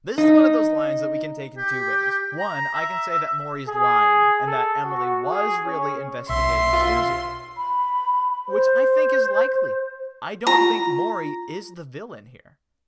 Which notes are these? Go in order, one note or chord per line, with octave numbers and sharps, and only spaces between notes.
D#4
G4
A#5
E5
G#4
A4
F#4
G#4
C#4
B1 E5 C6
F4
B5
C5
E4 F4 A#5 C#6